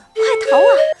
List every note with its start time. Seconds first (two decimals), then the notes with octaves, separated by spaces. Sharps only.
0.16 A4
0.46 C#5
0.77 D#5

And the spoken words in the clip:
快逃啊！